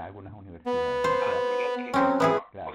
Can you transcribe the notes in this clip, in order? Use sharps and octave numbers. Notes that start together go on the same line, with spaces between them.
B3
C5
F#3 C4 C#4
B3 E4 G#4